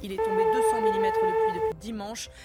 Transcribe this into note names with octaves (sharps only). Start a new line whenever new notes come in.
A4
A4